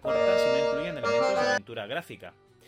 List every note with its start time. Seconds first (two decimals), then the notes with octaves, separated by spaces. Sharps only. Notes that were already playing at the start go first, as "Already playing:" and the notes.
0.05 A#3 D#5
0.15 D5
0.26 D#5
1.03 A#3 D5
1.20 C4
1.36 B3 G5